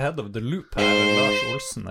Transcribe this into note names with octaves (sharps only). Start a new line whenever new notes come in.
G#2 C5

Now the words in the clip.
head of the loop her. Lars Olsen